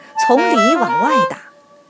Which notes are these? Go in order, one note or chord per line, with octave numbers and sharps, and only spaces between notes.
A5
A#3
E5
F4
A#4
C5